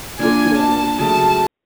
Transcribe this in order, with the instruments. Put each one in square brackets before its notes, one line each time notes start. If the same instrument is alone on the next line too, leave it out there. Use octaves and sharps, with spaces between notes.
[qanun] A#3 D4 F4 A#4 [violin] G#5
[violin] A5
[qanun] C#3 F#3 A3 [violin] A5